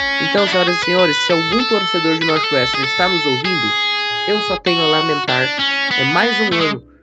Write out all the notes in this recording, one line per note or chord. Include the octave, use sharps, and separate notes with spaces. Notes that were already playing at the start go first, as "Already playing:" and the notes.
Already playing: C#4
D4
E4
F#4
G#4
B4
B4
A4
G#4
A4
B4
A4
G#4
A4
G#4
A4
G#4
F#4
D4
C#4
B3
A3
G#3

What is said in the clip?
Então, senhoras e senhores, se algum torcedor de Northwestern está nos ouvindo, eu só tenho a lamentar. É mais um ano